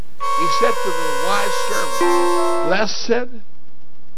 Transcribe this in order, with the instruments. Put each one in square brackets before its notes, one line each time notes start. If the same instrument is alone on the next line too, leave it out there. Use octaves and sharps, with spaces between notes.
[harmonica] A#4 C5 C#5 [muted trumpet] C#6
[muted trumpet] B4
[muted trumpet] C4 [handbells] F4 A5
[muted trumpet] E5